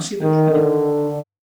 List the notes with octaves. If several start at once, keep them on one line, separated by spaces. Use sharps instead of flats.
D#3
D3